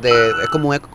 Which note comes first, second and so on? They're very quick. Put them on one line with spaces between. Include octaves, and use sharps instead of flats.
F#7 E6 F#6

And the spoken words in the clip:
de Es como,